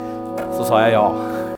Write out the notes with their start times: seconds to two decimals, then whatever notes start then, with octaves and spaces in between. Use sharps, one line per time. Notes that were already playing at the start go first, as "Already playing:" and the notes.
Already playing: A2 B3
0.26 F#3
0.61 A2
0.97 A2
1.32 F#3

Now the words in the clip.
så sa jeg ja.